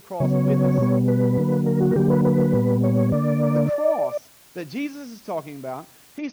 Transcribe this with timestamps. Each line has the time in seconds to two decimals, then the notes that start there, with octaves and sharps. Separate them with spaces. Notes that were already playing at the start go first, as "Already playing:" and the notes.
0.20 C#3 F#3 B3 C#5
0.79 B2 G3 B3
1.08 B4
1.37 D3 F#3 A#3
1.66 A#4
1.81 F#4
1.91 A#4
1.95 D3 F#3 A#3 G4
2.10 B4
2.25 B4
2.53 A#2 G3 B3
2.83 C#5
3.12 D3 A#3 D5